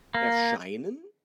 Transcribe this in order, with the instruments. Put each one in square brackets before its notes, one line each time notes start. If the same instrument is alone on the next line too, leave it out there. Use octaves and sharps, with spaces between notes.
[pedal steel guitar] A#3